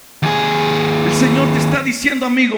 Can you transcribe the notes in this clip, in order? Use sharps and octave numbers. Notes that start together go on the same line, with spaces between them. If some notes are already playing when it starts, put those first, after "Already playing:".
D#2 G#4